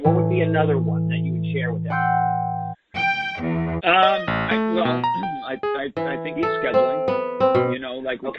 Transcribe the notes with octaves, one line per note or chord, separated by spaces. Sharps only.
A2 E3
F#5 G5 C6 E6 G6
G5
E2
D#5
A1
A3
B2
A#5
G5
G#4
E3
A4
C4
B3
C4
B2